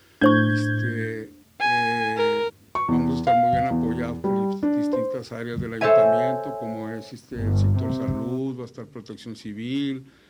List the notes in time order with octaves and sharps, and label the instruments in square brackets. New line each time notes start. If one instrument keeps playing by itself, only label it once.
[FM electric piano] A2 G6 G#6 [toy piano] D4 C5 C#6
[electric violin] G#5
A#4
[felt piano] C#6
E2
F5
E2
G3
D4
C5
[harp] A4 C5 C#5 E5 G#5
[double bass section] G1
C3